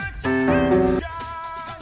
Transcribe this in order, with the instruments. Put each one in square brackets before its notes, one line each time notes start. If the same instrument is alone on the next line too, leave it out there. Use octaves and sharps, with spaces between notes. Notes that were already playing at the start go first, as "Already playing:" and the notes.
[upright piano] C3
E2
F#3